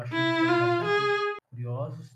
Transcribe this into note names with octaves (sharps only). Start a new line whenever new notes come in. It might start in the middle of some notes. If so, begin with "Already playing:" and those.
E4
F4
G#4